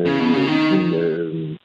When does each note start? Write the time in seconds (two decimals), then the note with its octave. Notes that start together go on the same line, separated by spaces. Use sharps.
0.06 C#3
0.20 B2
0.34 C#3
0.48 D#3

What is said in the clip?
øh, en øh,